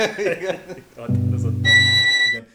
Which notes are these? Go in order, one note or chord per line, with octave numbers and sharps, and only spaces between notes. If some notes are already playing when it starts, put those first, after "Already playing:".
G2 B2
B6